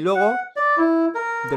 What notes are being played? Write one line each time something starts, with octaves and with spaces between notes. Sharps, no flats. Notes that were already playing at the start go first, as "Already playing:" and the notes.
F#5
D5
E4
A#4